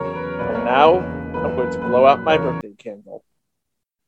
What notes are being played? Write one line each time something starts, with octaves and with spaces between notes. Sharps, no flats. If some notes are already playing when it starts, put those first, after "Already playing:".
Already playing: E2 C#3 F#3 A#4 C#5
B4
B1 B2 A#3 B4 D5
A#4 C#5
B4
E1 E2 C#3 E3 A#3
F#2 E3 A#3 B4
B4
A#1 A#2 F#3 B4
E2 C#3 E3 A#4 C#5